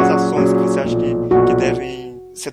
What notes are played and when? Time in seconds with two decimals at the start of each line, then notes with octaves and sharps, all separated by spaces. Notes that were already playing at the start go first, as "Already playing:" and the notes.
Already playing: A#2 F#3 C#4 F#4 G#4
0.36 A#2 F#3 C#4 G#4
0.84 B1 A#2 F3
1.31 B1 A#2 F3 F#4